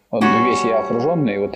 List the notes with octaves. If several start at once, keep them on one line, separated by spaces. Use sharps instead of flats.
G3 C#4 F#4